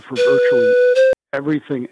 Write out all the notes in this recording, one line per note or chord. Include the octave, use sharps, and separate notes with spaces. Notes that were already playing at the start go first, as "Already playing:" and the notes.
B4
C5